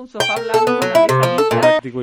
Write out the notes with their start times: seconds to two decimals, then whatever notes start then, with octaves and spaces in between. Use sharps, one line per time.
0.20 G5
0.36 A#4
0.54 A4
0.67 B3
0.82 F#3
0.95 E4
1.09 C3
1.23 F3
1.38 A4
1.51 A#2
1.63 D#4